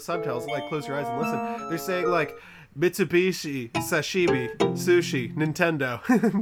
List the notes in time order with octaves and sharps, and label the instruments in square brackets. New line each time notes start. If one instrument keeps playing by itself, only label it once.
[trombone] E3 [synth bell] A4
[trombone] D4 [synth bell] F5 C#7 G7
[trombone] A#3
[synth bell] A3 E6 E7
[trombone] C#3 [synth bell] E6
[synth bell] A#4 D#6
[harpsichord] E4 G#5 A#5
[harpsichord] C4 G4 [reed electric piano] A4 G#6
[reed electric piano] C3 F3 [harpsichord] E4 G4 A#4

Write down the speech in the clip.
subtitles, like close your eyes and listen, they're saying like Mitsubishi, sashimi, sushi, Nintendo,